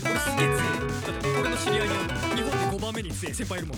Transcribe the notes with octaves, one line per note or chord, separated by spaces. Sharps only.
E4
D4
C#4
C#3 B3
E3
A3
C#3
E3 A3
C#3 D4
E4
E3 A3 E4
E4
C#3 F#4
E4
E3 A3 D4
E4
B2 D4
E4
G3
A4
B2 G4